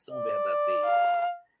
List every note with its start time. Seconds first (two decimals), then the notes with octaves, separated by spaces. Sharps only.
0.12 D5
0.85 F5